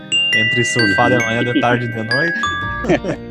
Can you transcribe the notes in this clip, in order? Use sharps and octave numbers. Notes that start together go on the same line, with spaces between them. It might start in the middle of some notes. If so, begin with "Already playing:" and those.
F7
B6
G6
C#7
G#6
D6